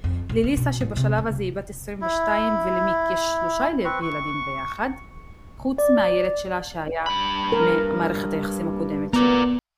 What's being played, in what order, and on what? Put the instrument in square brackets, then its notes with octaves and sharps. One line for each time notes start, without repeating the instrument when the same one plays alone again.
[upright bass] F2
A#2
D3
B2
A1
C3
C#2
[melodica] E4
C4 B4 C#6
C#6
[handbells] D5
[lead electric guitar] G2 B5
[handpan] A#4
[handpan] B3 [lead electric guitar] A#4 D5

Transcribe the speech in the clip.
לליסה שבשלב הזה היא בת 22 ולמיק יש שלושה ילדים ביחד, חוץ מהילד שלה שהיה ממערכת היחסים הקודמת שלה.